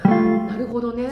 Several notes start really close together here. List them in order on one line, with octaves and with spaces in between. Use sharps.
G3 A3 F4